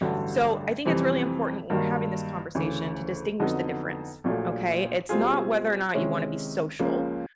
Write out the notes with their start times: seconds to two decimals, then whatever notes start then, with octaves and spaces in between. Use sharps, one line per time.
0.01 A1 G2 D3 F#3
0.85 F2 C3 E3 G3 C4
1.70 G2 D#3 F#3 A#3
2.55 D2 C#3 E3
3.39 F2 D3 F#3 B3 D#4
4.24 A#1 A#2 F#3 A3
5.09 B2 G3 C4 F4 G#4
5.94 C3 D#3 G#3 C#4 E4
6.79 C#2 C#3 F3 A#3